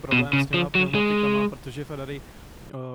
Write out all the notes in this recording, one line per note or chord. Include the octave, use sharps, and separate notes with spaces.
B2
C#3
F3
F#3
G#3